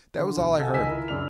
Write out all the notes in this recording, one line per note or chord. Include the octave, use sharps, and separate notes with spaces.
D3
B1
A4 D#5 F5 F#5 G#5
C#2 D#3 D#5 G#5 E6 B6
E4 A#4
F#2 C#3 D4 F6 F7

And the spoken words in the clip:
That was all I heard